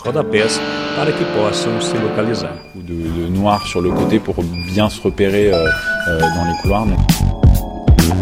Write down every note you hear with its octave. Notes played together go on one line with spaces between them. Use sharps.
D2 G2 A3
D#2 D3
F3
A3 C4 F#4
D6
D3 F#3 G#3 A3 B3 C4
E5
F#6
F#6
G#5